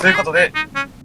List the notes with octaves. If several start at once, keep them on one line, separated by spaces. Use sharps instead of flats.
F#4
G#4
F#4
D#4
C#4